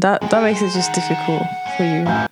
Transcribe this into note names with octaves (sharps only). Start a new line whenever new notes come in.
G2 G#3 G5
C5
D#3 F#5
C#4
A1 F#2 A#2 D3 F5 G#5 G6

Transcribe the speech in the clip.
that that makes it just difficult for you